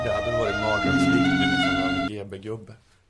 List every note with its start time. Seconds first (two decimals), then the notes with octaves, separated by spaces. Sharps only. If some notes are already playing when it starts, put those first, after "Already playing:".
Already playing: D#2 D#5
0.45 F5
0.84 F#1 F2 C#3 F#3
1.24 F#5
1.63 F5